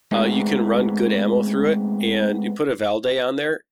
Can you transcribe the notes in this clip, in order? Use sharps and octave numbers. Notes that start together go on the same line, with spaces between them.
G#3 A3 B3 C4 D#4 G#4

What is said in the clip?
Uh, you can run good ammo through it, and you put a Valday on there.